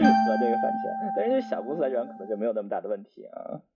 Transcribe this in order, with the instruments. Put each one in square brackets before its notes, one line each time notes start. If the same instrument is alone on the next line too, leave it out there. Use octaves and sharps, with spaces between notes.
[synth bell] A3 G5 G6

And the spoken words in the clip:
和这个饭钱。但是对小公司来讲，可能就没有那么大的问题啊。